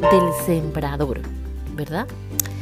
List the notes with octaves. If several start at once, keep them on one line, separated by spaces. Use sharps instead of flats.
A#4 D5 A5 A#5 C6 A#6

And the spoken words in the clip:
del sembrador, ¿verdad?